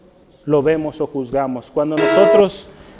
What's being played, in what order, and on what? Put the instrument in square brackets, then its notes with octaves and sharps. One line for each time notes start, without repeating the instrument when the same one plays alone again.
[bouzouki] C#3 A#4 [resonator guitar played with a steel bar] E4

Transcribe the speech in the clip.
lo vemos o juzgamos. Cuando nosotros,